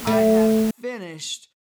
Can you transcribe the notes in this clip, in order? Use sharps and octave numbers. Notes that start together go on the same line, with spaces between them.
A3